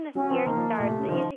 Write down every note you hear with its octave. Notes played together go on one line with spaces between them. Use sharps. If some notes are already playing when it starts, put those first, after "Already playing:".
F#3 C#4
F3 C4
D#3 A#3
F3
A#2 A3
C3
C#3
D#3 F3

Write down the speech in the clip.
this year starts, usually,